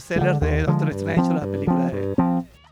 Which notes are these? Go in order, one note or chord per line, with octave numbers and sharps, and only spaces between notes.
F3 G#3
D3
D#2
D3 F3 G#3
G2
F3 C4
G2
F3 C4
G2
F3 C4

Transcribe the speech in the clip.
Sellers de Doctor Strange, la película de.